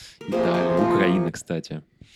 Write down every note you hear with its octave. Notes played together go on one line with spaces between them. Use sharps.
A#4
C3 F3 A#3 G#4 C5
G#4 C5
C3 F3 A#3 F4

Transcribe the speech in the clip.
Италия, Украина, кстати.